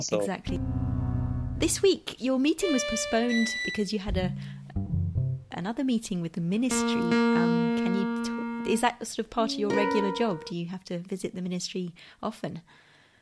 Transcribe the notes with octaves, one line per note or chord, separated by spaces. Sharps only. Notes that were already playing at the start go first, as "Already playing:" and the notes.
D1 F#2 B2 C4
D5
B6
G#1 E2
C#3 G3
G2
F#2 C#3 E3
G2 C3
A#3
A#3
C#4
A#4 B4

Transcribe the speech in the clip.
so, exactly this week your meeting was postponed because you had a another meeting with the ministry. Um, can you? T- is that sort of part of your regular job? Do you have to visit the ministry often?